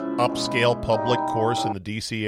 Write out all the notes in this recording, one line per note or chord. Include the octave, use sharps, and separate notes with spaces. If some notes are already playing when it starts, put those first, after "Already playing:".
Already playing: C#3 F3 G#3 E4
B2 G#3
B2 G3 D#4
A2 E3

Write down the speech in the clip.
upscale public course in the D.C.